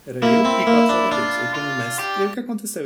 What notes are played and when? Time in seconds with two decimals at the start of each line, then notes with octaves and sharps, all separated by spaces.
0.22 A#3 E4
0.45 C4
0.67 A#3
0.89 D4
1.12 D4 F4
1.55 F4
1.99 G4